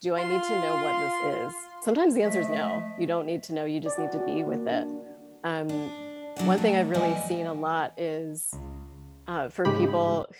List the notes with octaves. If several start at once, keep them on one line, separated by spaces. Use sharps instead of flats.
F4 C6
F3 G#3 A3 D#5 E5
D5
F#4
F#4
A#3
D4
D4
A#2 F#3 D4 F#5
A3 A#4
E3 G3 G#3 B3 C4 G4
C#2
G#2 C#3 G#3 G4 B5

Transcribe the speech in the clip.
do I need to know what this is? Sometimes the answer is no. You don't need to know. You just need to be with it. Um, one thing I've really seen a lot is uh, for people